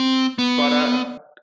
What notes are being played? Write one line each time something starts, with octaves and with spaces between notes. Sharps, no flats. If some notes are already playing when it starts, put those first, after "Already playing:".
Already playing: C4
B3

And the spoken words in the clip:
para,